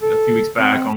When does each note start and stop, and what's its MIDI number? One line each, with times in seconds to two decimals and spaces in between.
0.02 0.48 69
0.58 0.88 60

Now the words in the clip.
a few weeks back on